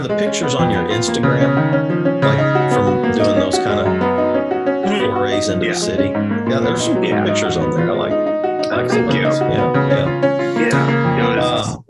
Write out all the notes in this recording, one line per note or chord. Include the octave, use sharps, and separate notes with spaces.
G#3
C#4
B3
F2
B3
F4
A#3
C#3
C#4
D#3
C#4
F3
C#4
C#3
D#4
F#4
B3
F#4
A#3
D#4
C#4
F#4
G#3
F#2
B3
D#4
C#4
F#4
C#4
F#4
B3
F#4
D#4
F3
F3
G#3
C#4
G#2
A#3
A#2
B3
D#4
F#3
G#2
D#4
F#4
B3
F4
G#3
D#4
D#4
F#4
D#4
B2
A#3
C#3
D#4
F#4
B3
C#3
C#4
F4
C#4
F4
A#3
C#3
A#3
F2
B3
D#4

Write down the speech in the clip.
the pictures on your Instagram like from doing those kind of mm-hmm. forays into yeah. the city? Yeah, there's some cool yeah. pictures on there. I like. I like oh, thank you. Those. Yeah, yeah, yeah. It was um,